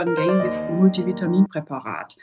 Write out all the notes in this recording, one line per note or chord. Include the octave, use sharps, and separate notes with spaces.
A#4
C5
D5
D#2 D#5
G3
A#3
D#3